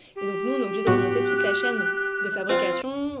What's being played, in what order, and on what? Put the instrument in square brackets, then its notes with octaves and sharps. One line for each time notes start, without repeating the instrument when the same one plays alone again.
[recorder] G4
[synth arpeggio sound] A2 F#3 B3 [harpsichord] F#4 [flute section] F#6
[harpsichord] C4 [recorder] F4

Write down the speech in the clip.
Et donc, nous, on est obligé de remonter toute la chaîne de fabrication